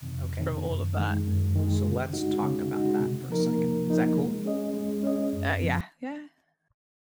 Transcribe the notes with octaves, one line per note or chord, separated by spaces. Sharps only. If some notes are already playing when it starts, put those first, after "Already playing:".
Already playing: F2 C3 D#3
F2
C3 D#3
F#2
D#3 G#3
F#2
D#3 G#3
C#3
G#3 D#4 F#4
C#3
G#3 D#4 F#4
C3
F3 A#3 D#4 A#4
C3
F3 A#3 D#4 A#4
G#3
C#4 G#4 D#5
G#3
C#4 G#4 D#5
F#2
C#3 F3 C4